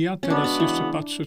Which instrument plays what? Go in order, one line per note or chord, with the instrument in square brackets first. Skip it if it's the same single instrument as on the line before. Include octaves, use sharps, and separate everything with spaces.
[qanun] C#4
[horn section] C#3 G#3 B3 F#4 [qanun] D4
[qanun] D4
E3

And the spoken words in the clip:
ja teraz jeszcze patrzę,